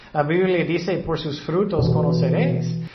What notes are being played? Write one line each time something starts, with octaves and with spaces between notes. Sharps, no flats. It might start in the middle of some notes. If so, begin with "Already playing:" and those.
B2 E3